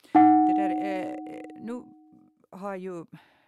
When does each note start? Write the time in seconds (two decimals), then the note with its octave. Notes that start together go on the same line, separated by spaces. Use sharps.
0.15 D#4 F#5